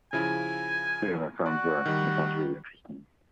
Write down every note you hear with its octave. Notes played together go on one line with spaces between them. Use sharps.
C#3 F3 E4 G#5
F#4 D5
D#3 G3